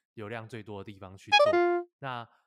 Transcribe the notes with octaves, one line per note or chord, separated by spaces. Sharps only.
G#5
D5
D#5
F4